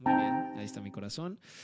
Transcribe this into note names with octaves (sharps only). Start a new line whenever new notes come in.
C4 D#4 G5 A5 A#5